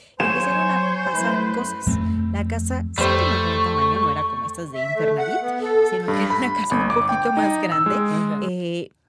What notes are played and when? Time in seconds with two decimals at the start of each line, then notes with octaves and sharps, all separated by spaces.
0.20 F#3 C5 C#5 G#5 E7
1.14 F#2 A3 E4 B4
1.86 F2 A3 A#3 C4
2.98 F2 G3 A3 C5 C#6
4.75 E5
4.94 A3
5.18 F#5
5.41 B3
5.62 A4
6.08 G2
6.30 B5
6.71 G1
6.90 D6
7.09 G5
7.37 D#4
7.72 E6
7.86 G#3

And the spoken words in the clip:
empezaron a pasar cosas. La casa sí tenía un buen tamaño, no era como estas de Infernavit, sino que era una casa un poquito más grande. Eh,